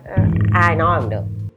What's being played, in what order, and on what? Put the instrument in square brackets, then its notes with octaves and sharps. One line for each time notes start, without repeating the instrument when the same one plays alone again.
[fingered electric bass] F1 G#2 E3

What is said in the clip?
Ờ, ai nói không được.